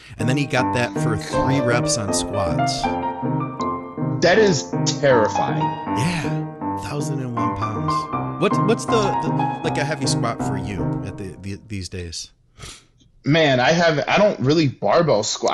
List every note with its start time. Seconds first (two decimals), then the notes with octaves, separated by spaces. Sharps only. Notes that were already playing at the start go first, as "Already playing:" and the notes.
0.20 D#3
0.57 G2
0.96 D#3
1.33 G2 C5
1.58 D5
1.70 D#3
1.83 D5
2.08 F2 D#5
2.33 D5
2.46 C3 D#3
2.59 F5
2.84 F2 G5
3.02 A#5
3.22 C3 D#3
3.40 D6
3.60 F2 C6
3.97 C3 D#3
4.36 F2
4.73 C3 D#3
5.10 G2 A#5
5.35 G#5
5.48 D#3
5.61 A#5
5.87 G2
6.24 D#3
6.61 G2
6.99 D#3
7.37 G2 C6
7.62 D6
7.76 D#3
7.88 C6
8.13 C2 D6
8.51 C3 D#3 C6
8.88 C2 C6
9.05 G#5
9.13 A#5
9.26 C3 D#3
9.39 G#5
9.64 C2
10.02 C3 D#3
10.39 C2
10.78 C3 D#3